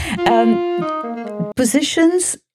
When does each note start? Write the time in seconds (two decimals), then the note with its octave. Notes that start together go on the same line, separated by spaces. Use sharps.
0.18 F4
0.82 D#4
1.03 A#3
1.16 A#3
1.24 G#3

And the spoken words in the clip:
Um, positions